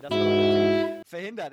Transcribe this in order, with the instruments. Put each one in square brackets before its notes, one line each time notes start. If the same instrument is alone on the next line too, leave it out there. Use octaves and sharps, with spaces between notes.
[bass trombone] G#2 [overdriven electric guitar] E4 [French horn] F#4